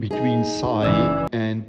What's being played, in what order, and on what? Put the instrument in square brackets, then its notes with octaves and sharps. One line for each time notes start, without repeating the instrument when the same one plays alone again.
[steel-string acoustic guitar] D#4 G#4
[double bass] F#1 E3 [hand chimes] C#4 D5 E6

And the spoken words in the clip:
between SAI and